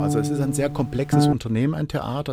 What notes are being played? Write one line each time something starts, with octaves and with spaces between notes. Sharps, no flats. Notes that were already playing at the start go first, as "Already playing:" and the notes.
Already playing: D3
D3